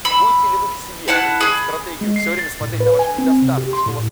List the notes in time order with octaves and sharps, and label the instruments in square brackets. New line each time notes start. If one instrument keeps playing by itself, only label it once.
[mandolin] B5 E6
E4 F#5 A5 F#6
G#4 B5
[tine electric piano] G#3
C7
A6
A2
B4
G#5
C4
C3
G4
C6
A2